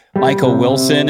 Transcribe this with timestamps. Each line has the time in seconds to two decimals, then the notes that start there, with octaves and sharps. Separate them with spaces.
0.16 G3
0.43 C3
0.70 C3